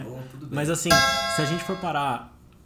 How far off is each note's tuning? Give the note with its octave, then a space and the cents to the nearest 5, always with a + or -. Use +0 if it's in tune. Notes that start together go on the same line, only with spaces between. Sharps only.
C5 +40 E5 +35 G#5 -35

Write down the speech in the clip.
Bom, tudo bem. Mas assim, se a gente for parar,